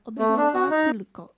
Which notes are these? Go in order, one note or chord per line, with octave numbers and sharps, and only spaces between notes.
A3
D4
F#4
D#4